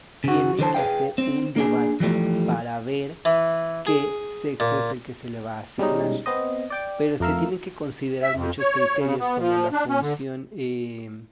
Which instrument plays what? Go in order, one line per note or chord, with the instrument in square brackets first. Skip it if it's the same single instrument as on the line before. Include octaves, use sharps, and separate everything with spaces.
[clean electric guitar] C#3 F#4
D3 E3 C5 A5
G#4 B4 D#5 F5 G5
C4
A#3 D4 G#4
E3 F3 G3 A3
[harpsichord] E3
G#4
A#2
[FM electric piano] B2 G3 G#3 C#4 D#4
B3 C4 C5 D#5
D5 G5 D6
F2 A3 A#4 F5 E6
[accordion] E5
F2
C#5
C#3
B3
F3
D4
C#4
D3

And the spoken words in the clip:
tiene que hacer un debate para ver qué sexo es el que se le va a asignar. Pero se tienen que considerar muchos criterios como la función eh,